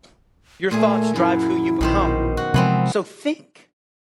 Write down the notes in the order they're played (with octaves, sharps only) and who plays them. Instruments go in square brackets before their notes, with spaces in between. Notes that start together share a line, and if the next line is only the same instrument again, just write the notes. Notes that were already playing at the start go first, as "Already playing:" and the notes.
[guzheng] A#2 G#4 [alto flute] A3
[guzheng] F#2 [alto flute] E4
[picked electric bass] A#1 [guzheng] B2 D#3 C5
[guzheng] F#4
[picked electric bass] C3 F3 G#3 [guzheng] E3 B3 C4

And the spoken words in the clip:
Your thoughts drive who you become. So think